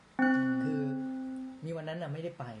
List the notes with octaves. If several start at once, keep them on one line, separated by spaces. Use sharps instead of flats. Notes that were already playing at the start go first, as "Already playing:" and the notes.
C4 F#6